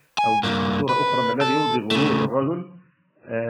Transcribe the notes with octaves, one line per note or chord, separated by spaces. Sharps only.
G#5
G2 A#3
B4
A4
C#3 A3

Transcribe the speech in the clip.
أو بصورة أخرى ما الذي يرضي غرور الرجل